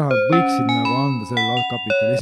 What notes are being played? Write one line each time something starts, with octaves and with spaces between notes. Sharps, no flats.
C5
C#4
G#5
B5
F#5
F7
C#5